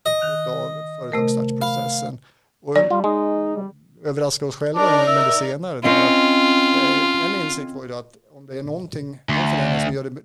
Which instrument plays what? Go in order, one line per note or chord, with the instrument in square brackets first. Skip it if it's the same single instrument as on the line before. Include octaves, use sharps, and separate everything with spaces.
[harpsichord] D#5
[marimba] D#3 F#6
C3 A3 A#4
[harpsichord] F5 [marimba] B5
[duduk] F#3 [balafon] D5
[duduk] G3 [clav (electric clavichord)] F4
[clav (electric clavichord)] G#3 [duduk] D#4
[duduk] G3
[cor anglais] D4 [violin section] D#4 A#4 D5
[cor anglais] E5
[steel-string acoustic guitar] C4 C#4 D#5 [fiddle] F4
[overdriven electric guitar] D2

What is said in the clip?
utav företagsstartsprocessen. Och överraska oss själva med det senare där att eh, en insikt var ju att om det är någonting, någon förändring som gör det